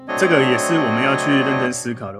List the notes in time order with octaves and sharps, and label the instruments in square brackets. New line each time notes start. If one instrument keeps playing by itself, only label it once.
[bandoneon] F#3 A3 C4 D4 C#5 D#5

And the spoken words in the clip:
这个也是我们要去认真思考的。